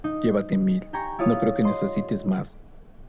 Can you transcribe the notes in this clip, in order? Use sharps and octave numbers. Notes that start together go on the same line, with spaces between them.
D#4
G4 G5 G#5 A#5 C#6
E4 F4 C#5 F5 D#6
D#5 C6